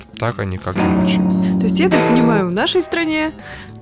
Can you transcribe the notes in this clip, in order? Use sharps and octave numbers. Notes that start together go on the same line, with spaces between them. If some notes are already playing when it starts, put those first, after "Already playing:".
F#2 A2 F#3 D#4
E3 E4 G4 A4 B4 D#5